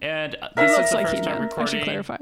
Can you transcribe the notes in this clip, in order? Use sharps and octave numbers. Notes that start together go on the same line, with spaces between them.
A#4 E5 A#5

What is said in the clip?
Right. And uh, this looks is the like first time He-Man. I should recording. clarify.